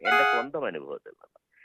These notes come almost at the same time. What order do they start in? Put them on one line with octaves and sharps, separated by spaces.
F5 F#5 G#4